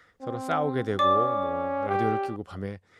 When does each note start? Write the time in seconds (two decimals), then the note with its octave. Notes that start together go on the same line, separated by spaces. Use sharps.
0.21 C4
0.99 C#4 D5 D6
1.88 G4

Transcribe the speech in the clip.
서로 싸우게 되고 뭐 라디오를 켜고 밤에